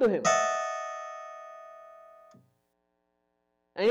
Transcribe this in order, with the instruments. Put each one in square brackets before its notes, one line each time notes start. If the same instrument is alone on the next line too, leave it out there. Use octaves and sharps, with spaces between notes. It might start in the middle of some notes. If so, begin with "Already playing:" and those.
[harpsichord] D#5 E5 F#5 A5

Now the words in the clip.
to him. And